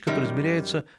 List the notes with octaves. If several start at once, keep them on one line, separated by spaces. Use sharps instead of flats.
F#2 D#3 G3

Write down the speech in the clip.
которая измеряется